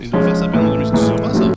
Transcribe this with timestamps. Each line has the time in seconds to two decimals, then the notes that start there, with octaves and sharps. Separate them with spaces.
0.13 F3 G#3 C#4
0.53 A2 E3 A3
0.93 A2 E3 G#3
1.33 C3 F3 A3 C#4 F#4